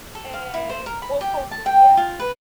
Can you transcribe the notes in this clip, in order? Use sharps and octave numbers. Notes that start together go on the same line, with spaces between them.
A4
F5
E4
C5
A#4
B5
G4
A5
G5
F4
B4